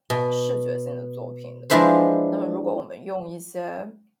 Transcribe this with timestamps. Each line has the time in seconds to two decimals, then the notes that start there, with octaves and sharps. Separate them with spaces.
0.10 B2
1.70 F3 G#3 D4 E4 B4 C5